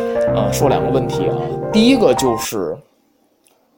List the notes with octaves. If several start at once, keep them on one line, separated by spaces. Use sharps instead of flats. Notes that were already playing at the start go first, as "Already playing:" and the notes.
Already playing: A#3 C5
D5
C2
C5
D3 G4
A#4
G4
F3
A#4
G4
A#3 F4
G4
D4 C5
A#4
A#3 G5
G5
A#5
C6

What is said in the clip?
啊，说两个问题啊，第一个就是。